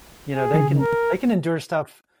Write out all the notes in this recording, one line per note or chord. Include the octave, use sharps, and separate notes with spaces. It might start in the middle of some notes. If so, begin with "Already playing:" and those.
G#4
A#4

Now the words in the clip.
you know they mm-hmm. can they can endure stuff